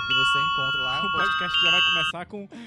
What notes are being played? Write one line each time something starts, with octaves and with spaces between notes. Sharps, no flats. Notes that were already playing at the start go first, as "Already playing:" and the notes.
Already playing: C#6 F6
E7 F#7
D#6 G6
F7 G7
E7 F#7
E7 F#7